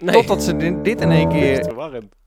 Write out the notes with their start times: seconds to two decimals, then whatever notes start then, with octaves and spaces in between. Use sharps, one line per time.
0.23 D2
0.97 E2
1.32 F2